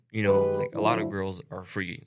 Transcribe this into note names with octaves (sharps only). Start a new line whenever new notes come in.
D#3 G#3 G4 B4
A2 D3 F3 F#3 E4